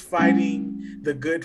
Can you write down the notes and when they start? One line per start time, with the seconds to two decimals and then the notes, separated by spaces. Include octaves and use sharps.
0.18 F#3 G#3 C#4 D4 E4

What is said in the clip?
fighting the good